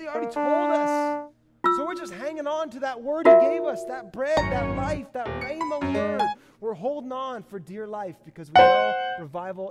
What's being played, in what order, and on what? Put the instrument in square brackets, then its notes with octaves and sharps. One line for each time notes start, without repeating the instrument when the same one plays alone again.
[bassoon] A#3
D4
[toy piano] F4 E6
F4 F#4 A#4 E5
[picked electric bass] G#1 F#2 [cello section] C#4 C#5 [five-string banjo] A#5
[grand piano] D#1
C#7
B5
F#2
G#3
G#5
[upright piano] C5 F#5